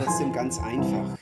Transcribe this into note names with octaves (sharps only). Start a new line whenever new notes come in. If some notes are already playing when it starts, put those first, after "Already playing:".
F2 E3 G#5 C6
C2 C3 E3